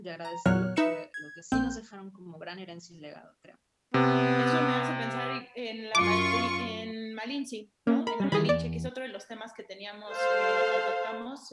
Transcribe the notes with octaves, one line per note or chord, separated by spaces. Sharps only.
A#5
E2 A#2 F#3 C#5 F6 F#6
D#4 B4 E5 C#7 E7
G#6
A#1 C4 G6
C3 B3
F#2 F4 C#6 D6
A#3 C#4
A#4 B5
G3 C#4
D#3 E3 G3 G#4 B5
E2 D5
A4 C5 F5